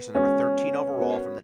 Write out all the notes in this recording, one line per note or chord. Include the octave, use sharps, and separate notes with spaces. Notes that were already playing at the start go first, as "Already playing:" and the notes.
Already playing: B3
G#3 B3 C#4 F#4
B3 F#4 A#4